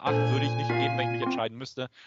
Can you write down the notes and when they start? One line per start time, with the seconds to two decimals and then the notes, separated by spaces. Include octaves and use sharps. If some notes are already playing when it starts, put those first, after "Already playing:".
0.07 A#2 D4 A4 C5 G#5
0.70 F4 F5 B6
1.22 C4 C6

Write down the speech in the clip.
8 würde ich nicht geben, wenn ich mich entscheiden müsste,